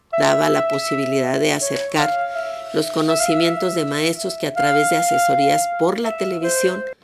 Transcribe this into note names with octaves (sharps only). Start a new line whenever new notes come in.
E5
C#5
F5
E5
E5
F5
E5
F5
E5
C5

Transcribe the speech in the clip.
daba la posibilidad de acercar los conocimientos de maestros que a través de asesorías por la televisión